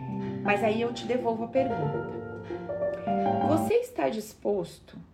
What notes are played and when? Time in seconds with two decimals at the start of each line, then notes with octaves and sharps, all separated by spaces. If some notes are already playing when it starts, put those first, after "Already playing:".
Already playing: C3 A5
0.08 G3
0.26 A#2
0.45 G3 G5
0.64 A#2
0.83 F3
1.01 F3
1.20 F3
1.39 F3
1.57 A#2 F5
1.70 A#4
1.75 F3
1.82 A4
1.94 F3 A#4
2.13 F3
2.32 F3
2.50 F3
2.69 F3 D5
2.81 D5
2.88 F3
3.07 G3 F5
3.26 A2 G5
3.33 F5
3.41 A2 G5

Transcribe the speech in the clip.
Mas aí eu te devolvo a pergunta. Você está disposto,